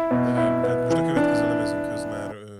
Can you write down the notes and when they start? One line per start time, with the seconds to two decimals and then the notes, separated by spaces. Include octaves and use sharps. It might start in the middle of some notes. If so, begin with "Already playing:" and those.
Already playing: E4
0.11 B2
0.37 E4
0.63 B3
0.90 E3
1.17 D4